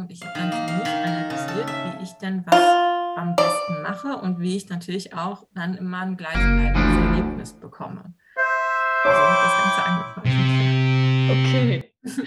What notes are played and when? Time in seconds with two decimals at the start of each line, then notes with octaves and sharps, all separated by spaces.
0.21 F5
0.35 D#3
0.52 A#3
0.68 F5
0.85 D#3
1.07 A#4
1.30 C#3
1.48 A4
1.67 E5
2.52 F4
3.38 D5
6.35 F#1 A#3
6.75 D2 E3 F3 D4
8.38 C5 E5
9.05 E4 C#5 G5 C6 D6
10.25 C3